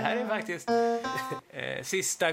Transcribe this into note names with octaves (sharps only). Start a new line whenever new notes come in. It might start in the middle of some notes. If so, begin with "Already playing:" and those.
Already playing: A3
A#3
C4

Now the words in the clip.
här är faktiskt eh, sista